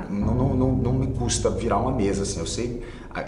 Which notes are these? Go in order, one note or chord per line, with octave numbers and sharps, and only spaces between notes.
A#1 F2 G#2 C3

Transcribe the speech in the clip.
Não, não, não, não me custa virar uma mesa, assim. Eu sei